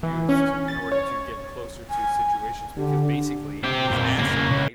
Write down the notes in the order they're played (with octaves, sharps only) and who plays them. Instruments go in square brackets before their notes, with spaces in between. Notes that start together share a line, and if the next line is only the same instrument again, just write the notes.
[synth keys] E3
C#4
A6
C#5
[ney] G#5
[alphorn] D3 [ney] G4
[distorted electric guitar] C4 G4
F2 A#2
C#3 A#3
C#2